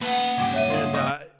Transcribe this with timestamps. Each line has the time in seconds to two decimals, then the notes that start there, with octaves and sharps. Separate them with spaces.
0.01 A3 A#3 A4 B4 F#5
0.17 B3
0.38 C#2 G2 C#4 F#4 G4
0.54 C#5 E5 D#7
0.70 F4 G#4
0.93 C3 D#5 C#6